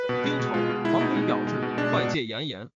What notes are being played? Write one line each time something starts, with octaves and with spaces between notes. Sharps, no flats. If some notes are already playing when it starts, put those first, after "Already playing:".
Already playing: B4
B2
G#3
B2
G#3 F4
B2
G#3 E4
B2 D#4
G#3
B2
G#3
B2
G#3 D4
B2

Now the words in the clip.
丁丑，王公表至，外界言言。